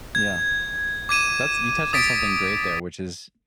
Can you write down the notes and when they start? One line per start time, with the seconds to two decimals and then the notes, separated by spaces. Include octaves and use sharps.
0.15 G#6
1.09 D6 G#6 D#7 E7
1.93 D#6 A6 B6 D7